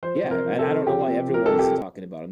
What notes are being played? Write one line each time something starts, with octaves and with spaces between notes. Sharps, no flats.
F3 C5
C3
A#4
F3
A4
C3
F3 G4
C4
F3
A#4
C3 A4
G4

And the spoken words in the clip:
Yeah, and I don't know why everyone isn't talking about him.